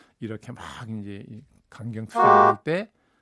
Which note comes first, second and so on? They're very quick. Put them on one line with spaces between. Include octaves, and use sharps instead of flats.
A#3 F#4 G#3 G4